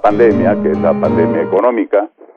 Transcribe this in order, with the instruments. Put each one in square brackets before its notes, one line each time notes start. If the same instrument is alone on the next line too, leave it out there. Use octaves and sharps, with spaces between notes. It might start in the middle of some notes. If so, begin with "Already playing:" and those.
[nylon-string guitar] D3 [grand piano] G#3
[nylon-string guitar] A#2
[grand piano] G#3
[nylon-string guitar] C3 [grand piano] G#3
[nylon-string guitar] A#2 [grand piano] A#4
[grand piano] G3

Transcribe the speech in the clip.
pandemia, que es la pandemia económica,